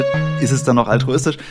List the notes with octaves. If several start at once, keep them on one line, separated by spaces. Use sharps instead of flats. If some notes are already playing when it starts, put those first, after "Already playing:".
Already playing: C#5
D#3
C3